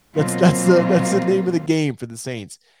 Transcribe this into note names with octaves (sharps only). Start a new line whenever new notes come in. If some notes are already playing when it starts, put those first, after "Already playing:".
B2 F#3 A#3 C4 F4